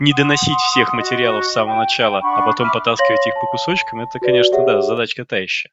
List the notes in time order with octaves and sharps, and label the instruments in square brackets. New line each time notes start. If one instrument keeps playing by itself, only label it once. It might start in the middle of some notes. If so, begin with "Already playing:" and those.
[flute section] F#5 C6 D#6
F#4 D#5
G5
D4 F#5 B5 C#6
E5 B5 D6 F6
[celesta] C#5 F5 C6 A#6 F#7
A5
F#4 B4 D5
G4 G#4 C#5 E5 F#5